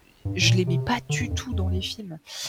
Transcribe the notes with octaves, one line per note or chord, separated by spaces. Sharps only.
G2
A2
A#2
C3
D3
G2
F2
F2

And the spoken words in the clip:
je l'aimais pas du tout dans les films.